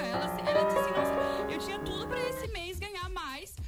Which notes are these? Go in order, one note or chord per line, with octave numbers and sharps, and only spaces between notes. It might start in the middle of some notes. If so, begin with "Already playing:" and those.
Already playing: F#3 D5
A#1
D5
G3 D#5
C#5
F#2 D5
C#5
G#3
D#3
B4
C5